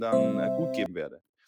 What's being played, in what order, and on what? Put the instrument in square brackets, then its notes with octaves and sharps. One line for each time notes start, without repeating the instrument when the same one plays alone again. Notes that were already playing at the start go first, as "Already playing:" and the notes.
[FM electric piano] C3 G3 C4 C5 E5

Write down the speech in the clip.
dann äh, gut geben werde.